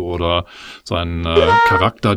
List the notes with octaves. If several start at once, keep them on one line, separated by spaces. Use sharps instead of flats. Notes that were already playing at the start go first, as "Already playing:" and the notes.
G#4
C#5
A#4